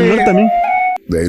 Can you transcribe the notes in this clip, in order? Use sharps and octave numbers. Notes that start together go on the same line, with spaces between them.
F#5
D#5
F5
G#5
F#5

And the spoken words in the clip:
porque ¿no? También. De